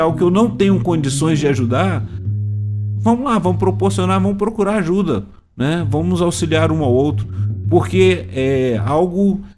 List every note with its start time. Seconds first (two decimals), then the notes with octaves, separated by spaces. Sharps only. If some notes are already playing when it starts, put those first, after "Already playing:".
0.09 B2 D#3
0.30 B2
0.48 B2
0.69 A#2
0.88 B2
1.08 C#3
1.22 B2 D#3
1.32 G#3
1.38 D#3 F#3
1.52 G#2
2.01 F2
2.13 F#2
2.25 G#2
3.44 G#2
5.80 G#2
5.99 F#2
6.19 F2
6.39 F#2
6.53 G#2
6.67 F#2
6.81 G#2
6.95 F#2
7.08 G#2
7.23 F#2
7.37 G#2
7.50 F#2
7.64 G#2
7.79 F#2
7.93 G#2
8.06 F#2
8.74 G#2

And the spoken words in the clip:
algo que eu não tenho condições de ajudar, vamos lá, vamos proporcionar, vamos procurar ajuda, né? Vamos auxiliar um ao outro, porque é algo